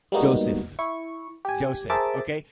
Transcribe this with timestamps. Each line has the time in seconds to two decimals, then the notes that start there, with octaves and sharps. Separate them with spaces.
0.12 G3 G#3 A#3 B3 D#4 F#4
0.79 E4 C#6
1.45 G4 G#5
1.90 G#4 A#4 C5 E5 A5 D6